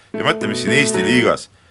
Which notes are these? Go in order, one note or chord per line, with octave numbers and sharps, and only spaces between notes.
A3
B2
A3
F#3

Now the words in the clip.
ja mõtle, mis siin Eesti liigas,